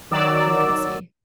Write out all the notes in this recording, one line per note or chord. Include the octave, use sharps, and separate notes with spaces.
D#3 F#3 D5 E6